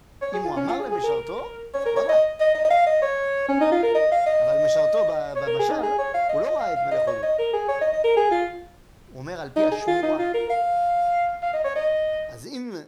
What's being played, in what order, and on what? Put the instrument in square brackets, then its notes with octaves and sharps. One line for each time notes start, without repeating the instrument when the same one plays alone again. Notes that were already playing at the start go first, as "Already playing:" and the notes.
[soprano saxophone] C#5
G#4
F4
C#4
F4
G#4
G#4
A#4
C#5
A#4
C#5
D#5
D#5
D#5
D#5
F5
D#5
C#5
C#4
D#4
F4
A#4
D#5
F5
D#5
C#5
A#4
G#4
D#4
G#4
C#5
F5
D#5
D#5
F5
F5
D#5
C#5
D#5
A#4
G#4
C#5
D#5
D#5
A#4
G#4
F4
D#4
G#4
F4
D#4
F4
A#4
F5
F5
D#5
C#5
D#5